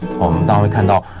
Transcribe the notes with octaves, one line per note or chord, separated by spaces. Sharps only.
F#3 B3 D#4 A4 A5
C3 D#3 E3 D#4 G#4 A5
A#3 C#4 F#4 A4 C#5 G#5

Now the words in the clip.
哦，我们当然会看到